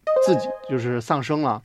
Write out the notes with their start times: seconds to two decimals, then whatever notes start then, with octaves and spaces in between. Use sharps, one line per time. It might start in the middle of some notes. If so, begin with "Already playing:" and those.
0.07 D#5
0.16 C5
0.26 G#5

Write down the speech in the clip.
自己就是丧生了。